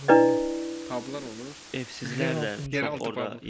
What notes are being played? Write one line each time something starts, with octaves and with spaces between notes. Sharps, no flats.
D4 E4 B4 D5 D#5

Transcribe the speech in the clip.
da orada. publar olur. evsizlər də Yeraltı orada pub.